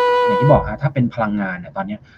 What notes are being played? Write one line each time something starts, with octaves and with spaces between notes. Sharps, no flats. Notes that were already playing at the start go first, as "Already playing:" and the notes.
Already playing: B4